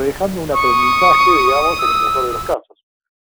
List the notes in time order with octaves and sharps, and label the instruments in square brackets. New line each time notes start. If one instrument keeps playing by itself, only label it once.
[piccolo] C#6 [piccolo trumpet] D#6
[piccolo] E6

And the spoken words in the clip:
dejando un aprendizaje, digamos, en el mejor de los casos.